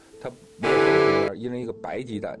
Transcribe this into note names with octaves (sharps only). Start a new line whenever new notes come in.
D3 E3 C4 C#4 G4 A4 G#5